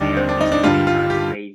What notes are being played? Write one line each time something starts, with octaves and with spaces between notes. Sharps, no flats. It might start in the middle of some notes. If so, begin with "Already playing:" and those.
Already playing: D#2 D3 G3 D4 D#4
C4
D4
D#4
D4
G2 D3 G3 F4
F4
G4